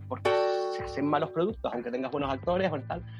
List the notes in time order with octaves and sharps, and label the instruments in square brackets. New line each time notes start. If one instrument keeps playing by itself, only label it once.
[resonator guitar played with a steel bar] F#4 A4 D5 G5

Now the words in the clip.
porque se hacen malos productos, aunque tengas buenos actores o tal.